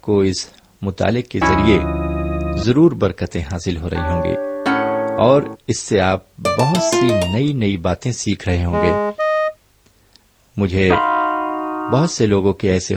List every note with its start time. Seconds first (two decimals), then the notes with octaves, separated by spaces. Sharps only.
1.41 D2 F3 C#4 E4 F#4 D#5
3.95 D4 G4 C#5
4.66 A2 D#3 C#4 C#5 F#5
6.45 D5
6.59 A5
6.75 E4
6.92 F4
7.09 D#5
7.21 A#5
8.73 G#3
9.19 D#5
10.90 D#4 F#4 F5 B5 C6